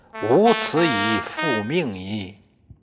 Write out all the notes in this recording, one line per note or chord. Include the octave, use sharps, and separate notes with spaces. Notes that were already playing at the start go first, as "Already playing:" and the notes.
A3
A3
A#3
D#4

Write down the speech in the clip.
无此以复命矣。